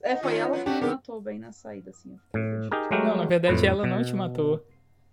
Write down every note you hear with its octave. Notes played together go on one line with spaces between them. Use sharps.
D#4 F#5
D#3 C#4 F4
F#3 B3
A3 D4 F#4 G4
D#3 B3 G4 G#4
A2
D#4 G4 G#4 A#4
F#3 G#3 A3 F#4 G4 A#4
F2 A2 B4
B2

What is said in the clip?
É, foi ela que me matou bem na saída, assim, eu fiquei bem chateada. Não, na verdade ela não te matou.